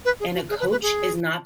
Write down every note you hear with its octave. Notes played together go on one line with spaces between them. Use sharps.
B4
G#4
F#4
G#4
B4
B4
G#4